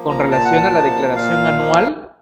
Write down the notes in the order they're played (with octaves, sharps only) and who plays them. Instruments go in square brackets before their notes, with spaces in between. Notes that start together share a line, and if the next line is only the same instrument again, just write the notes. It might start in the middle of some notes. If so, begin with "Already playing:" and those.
Already playing: [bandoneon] F3 A#3
A#5
A#2 A5
F#5
A5
F3 A#3
A#2 F5
F3 A#3